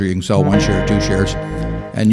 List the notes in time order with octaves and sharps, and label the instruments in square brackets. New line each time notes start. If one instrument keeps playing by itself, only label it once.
[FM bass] D3
[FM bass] F#1 [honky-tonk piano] G#2 D#3
[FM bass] A1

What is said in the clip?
or you can sell one share or two shares, and